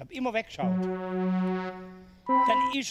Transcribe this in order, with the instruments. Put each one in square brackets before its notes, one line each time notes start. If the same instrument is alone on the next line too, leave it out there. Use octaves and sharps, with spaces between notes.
[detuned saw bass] F#3
[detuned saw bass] C4 [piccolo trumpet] B5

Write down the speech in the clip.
habe immer weggeschaut. Dann ist